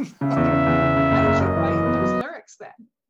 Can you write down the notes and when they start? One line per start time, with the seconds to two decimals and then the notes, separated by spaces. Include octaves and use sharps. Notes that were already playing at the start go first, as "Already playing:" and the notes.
0.21 C#3 E5
0.37 E2
0.51 C#3
0.67 E2
0.82 C#3
0.96 C#3
1.11 F#1
1.26 F#1
1.41 F#2 D#5
1.56 E3
1.71 E3
1.86 B3
2.01 F#3